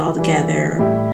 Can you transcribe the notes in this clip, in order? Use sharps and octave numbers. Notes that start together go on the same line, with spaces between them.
E3 G3 E4
A2 G3 E4 G4